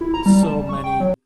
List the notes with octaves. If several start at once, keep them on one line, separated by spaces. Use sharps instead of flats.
E4
A#5
G3
A5
G3
C#6
G5
F#3